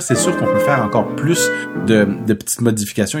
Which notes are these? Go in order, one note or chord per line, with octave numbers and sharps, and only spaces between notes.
E5
F2 E3 G#3 D4 G#4 D5
C5
C5
C5
C5
B2 A3 D4
B4
C3 F3 A3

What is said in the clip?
C'est sûr qu'on peut faire encore plus de, de petites modifications.